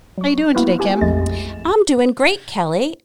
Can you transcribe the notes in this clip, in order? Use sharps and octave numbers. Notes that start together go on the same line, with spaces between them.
F#3 C#6
A#3 B3 E4 F#4 A#4 B4
F4 G4 G#5
A#1 F2 G#3 A3 D#5 A6
E7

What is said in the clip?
How you doing today, Kim? I'm doing great, Kelly.